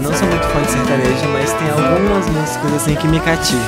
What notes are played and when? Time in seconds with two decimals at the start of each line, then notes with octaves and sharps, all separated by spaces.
0.12 A2 C4
0.31 E3
0.49 A3
0.68 A2 B3
0.87 A2
1.05 E3
1.23 A3
1.41 A2
1.59 A2
1.77 E3 C4
1.96 A3
2.14 A2